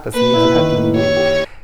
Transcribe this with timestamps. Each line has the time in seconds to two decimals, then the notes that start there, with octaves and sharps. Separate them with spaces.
0.14 A#3 B4
0.34 E4
0.54 D#3
0.75 A#3
0.96 G4 C#5
1.16 G4